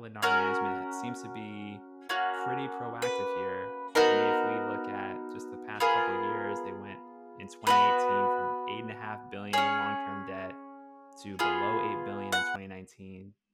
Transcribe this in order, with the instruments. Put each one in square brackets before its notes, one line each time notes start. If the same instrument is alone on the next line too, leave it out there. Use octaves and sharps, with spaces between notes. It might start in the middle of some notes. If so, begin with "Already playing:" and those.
[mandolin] C#4 F#4 A#4
A#3 C#4 F#4
B4
B3 D#4 F#4 A#4
B3 F4 G#4 A#4
B3 D#4 F#4 B4
C#4 G#4 C#5
B3 F4 G#4
F#5